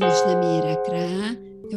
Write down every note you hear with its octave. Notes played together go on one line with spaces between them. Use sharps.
G#4 C5 F#5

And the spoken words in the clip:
most nem érek rá, de